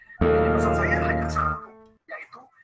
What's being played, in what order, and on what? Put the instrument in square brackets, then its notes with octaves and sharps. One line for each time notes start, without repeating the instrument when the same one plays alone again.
[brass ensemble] F#1 A#2 F5 [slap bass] D#2 [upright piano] A3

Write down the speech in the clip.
Titik pesan saya hanya satu, yaitu